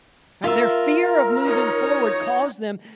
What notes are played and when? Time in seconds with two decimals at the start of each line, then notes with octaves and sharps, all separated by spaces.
0.44 F4 A#4 E5
1.44 D#4 C#5